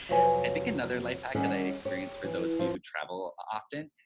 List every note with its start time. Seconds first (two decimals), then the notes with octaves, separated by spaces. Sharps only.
0.09 F2 C3 F#3 B4 C#5 G#5
1.35 D#3 G3 C#4 E4 G#4 F#5
1.85 G4 C#5
2.24 E3
2.59 F3 C4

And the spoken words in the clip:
I think another life hack that I experience for those of you who travel often